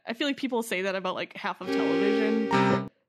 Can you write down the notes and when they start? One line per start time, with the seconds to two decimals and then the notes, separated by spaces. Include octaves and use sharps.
1.64 C#4 G4 A#4
2.51 C3 G3 A#5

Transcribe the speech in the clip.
I feel like people say that about like half of television. Right.